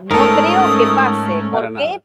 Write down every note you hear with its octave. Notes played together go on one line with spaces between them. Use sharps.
G#2 A3 C#4 A4 A#4 D#6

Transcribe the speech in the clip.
No creo que pase. ¿Por qué?